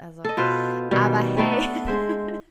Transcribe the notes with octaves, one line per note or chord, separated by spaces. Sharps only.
A4 D#5
B2 F4 B4 C5
B2 D#3 G3
A3 B3 D#4 A4
D4
G#3 C5 E5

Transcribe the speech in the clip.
Also, aber hey,